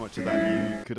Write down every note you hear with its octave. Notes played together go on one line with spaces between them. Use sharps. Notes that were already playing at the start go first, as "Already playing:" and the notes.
F#2
G#2 E4
F#2
G#2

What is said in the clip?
much of that you could